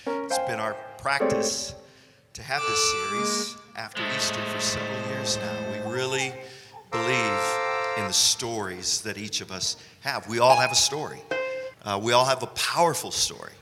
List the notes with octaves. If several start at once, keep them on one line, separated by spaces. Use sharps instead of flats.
C#4 A#4
C5 F5 G5 G#5
G#3 A3 C4 G4 C#5 D5
A4 D6 E6 F#6
G#3 A#3
A2 G#3 A3 C5
A4 C5 F5 A#5 D6 E6
G#5
C5